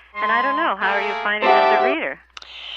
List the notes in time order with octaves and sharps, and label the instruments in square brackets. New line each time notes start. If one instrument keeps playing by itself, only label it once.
[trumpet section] G#3 C6
A3 A#3 G#4
[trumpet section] G3 A5 D6 [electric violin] G4 E5 [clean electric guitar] C5 F#5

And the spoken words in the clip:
And I don't know, how are you finding it as a reader?